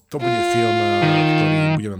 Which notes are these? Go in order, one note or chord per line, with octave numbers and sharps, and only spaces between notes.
F4
D#3